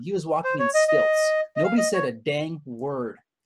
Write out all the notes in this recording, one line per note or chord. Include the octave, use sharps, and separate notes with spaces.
C5
C#5
D#5
D#5
D#5
F5
D#5
C#5